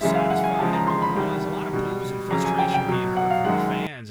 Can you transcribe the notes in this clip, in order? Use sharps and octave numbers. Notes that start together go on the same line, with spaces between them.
F#2 C#3 E3 G#3 E5
F5
F#5
G#5
E2 C#3 F3 G#3 A5
A#5
C6
B5
E2 C3 D#3 G3
B2 G3
F2 C#3 F#3 A#5
G#5
G5
G5
B2 F#3
F#5
F5
F#2 D#3 G#3 F#5